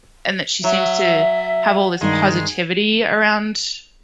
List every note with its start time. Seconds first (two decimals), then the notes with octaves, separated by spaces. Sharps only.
0.64 F#3 E5
2.01 G2 D#3 G#3 D#4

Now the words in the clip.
and that she seems to have all this positivity around